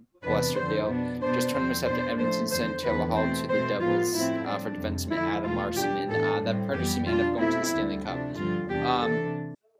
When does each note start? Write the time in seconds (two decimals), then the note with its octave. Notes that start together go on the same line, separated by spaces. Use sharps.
0.23 E2 C3 E3 B3 D4 B4
0.55 F2 D3 F3 C5
0.88 B2 B3 D4
1.21 B2 B3 D4 C5
1.54 E2 D3 F3 C4 C5
1.86 B2 B3 D4 C5
2.18 A2 F3 A3 C5
2.51 E2 D3 F3 C5
2.83 E2 D3 F3 B4
3.15 B2 A3 C4 C5
3.49 B2 A3 C4 C5
3.81 A2 F3 B3 F4
4.13 A2 F3 A3 C4 E4
4.47 A2 G3 D4
4.78 F2 C3 G3
5.11 F2 D3 F3 A3 E4
5.43 E2 B2 A3 F4
5.76 B2 G3 D4 G4
6.08 A2 E3 B3 D4 A4
6.42 A2 G3 C4
6.73 F2 E3 G3 B3 G4
7.06 B2 G3 D4 F4
7.39 B2 A3 C4 E4
7.72 D2 D3 G3
8.04 C3 F3 A3 D4
8.36 G2 D3 F3 C4 F4
8.69 E2 C3 G3 D4 G4
9.01 C3 E3 A3 D4 A4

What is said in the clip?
Buster Dale. Just 20 minutes after Edmonton sent Taylor Hall to the Devils uh, for defenseman Adam Larsson, and that Predators team ended up going to the Stanley Cup. Um,